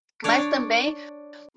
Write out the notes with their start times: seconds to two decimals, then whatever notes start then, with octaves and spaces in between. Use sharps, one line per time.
0.24 D4 C#5 D5